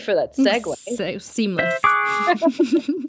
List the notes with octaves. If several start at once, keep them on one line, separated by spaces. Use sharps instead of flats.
C5 E5
G#4 C#6 D6 F#6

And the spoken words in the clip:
for that segue. So seamless.